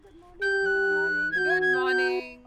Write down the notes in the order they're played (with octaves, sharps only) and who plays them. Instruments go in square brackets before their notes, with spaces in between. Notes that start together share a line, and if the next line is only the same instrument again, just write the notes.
[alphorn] G4 [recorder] G6
[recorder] F#6
G#6
[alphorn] F#4 [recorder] G6
[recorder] G#6
G#6
G6
G6